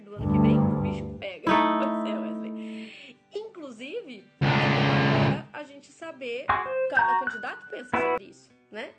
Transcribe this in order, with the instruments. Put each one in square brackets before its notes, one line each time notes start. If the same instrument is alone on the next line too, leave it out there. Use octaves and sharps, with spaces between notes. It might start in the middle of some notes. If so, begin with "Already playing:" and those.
[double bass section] D2 G2
[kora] A3 D#4 E4
[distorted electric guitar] C#2 D3
[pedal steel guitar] F#4 G#4 C6 D6
C5
F#4 A#5 G6
F#6
B3 E4 F#4 B4 F#5